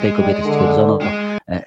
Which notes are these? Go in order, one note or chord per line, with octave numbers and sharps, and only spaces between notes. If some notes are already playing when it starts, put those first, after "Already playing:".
Already playing: G#3
G3
D3
G#3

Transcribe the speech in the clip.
tej kobiety stwierdzono e,